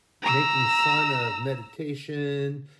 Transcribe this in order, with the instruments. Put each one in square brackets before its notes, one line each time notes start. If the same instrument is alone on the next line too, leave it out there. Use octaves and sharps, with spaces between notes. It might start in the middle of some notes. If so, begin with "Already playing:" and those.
[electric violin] A#5 E6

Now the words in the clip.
making fun of meditation.